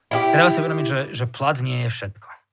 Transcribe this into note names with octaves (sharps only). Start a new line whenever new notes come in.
E4 F4 G4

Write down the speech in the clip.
treba si uvedomiť, že, že plat nie je všetko.